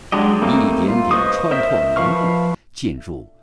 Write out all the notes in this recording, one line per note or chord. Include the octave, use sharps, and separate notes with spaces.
F#3 G#3 D4 G4 D#5
G3 A3 A#3 C4 D#4
F4
B4 C5 D#5 C#6 D#6
A#4 C5 D#5 E5
F3 B4 F5 C#6 F6